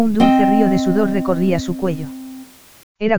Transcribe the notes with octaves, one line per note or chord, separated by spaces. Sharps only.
C4 D#5 G5